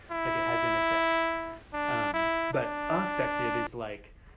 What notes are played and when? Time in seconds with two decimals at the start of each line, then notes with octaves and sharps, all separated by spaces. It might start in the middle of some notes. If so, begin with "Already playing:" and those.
0.11 E4
1.73 D4
2.14 E4
2.54 D4